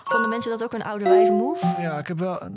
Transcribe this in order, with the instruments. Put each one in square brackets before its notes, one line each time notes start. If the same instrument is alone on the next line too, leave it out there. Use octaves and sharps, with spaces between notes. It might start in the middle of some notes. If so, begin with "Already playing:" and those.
[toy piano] C5 A#5 C#6
[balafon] F#4 [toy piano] F5
[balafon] F3 G5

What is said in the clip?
Vonden mensen dat ook een oude wijvenmove? Ja, ik heb wel...